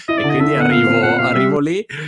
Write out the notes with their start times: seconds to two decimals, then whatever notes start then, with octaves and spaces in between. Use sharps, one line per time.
0.08 E4 D#5
0.18 D5
0.24 D3
0.30 D#5
0.39 D3 E5
0.56 B3 F#5
0.71 A#2 F5
0.87 C4
1.03 A#2 F#5
1.19 A#2 F5
1.34 G3 E5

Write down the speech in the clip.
e quindi arrivo, arrivo lì.